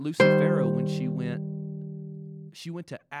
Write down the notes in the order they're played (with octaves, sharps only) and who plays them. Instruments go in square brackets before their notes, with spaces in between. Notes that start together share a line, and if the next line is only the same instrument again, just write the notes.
[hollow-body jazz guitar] D#3 G3 [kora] C5